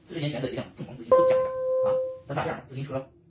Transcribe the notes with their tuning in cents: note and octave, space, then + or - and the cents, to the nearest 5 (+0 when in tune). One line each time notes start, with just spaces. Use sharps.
C5 -20